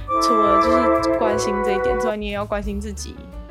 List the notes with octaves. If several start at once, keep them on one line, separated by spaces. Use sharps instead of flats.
E4 A4 C5 D6
F#4 B4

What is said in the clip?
除了就是关心这一点之外，你也要关心自己。